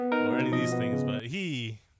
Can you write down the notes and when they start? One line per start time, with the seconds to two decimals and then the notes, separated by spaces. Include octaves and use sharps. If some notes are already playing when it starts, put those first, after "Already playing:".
Already playing: B3
0.12 D#4 A#4
0.32 B2
0.52 F3 D#5
0.72 B3
0.92 C#3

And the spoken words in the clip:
or any of these things. But he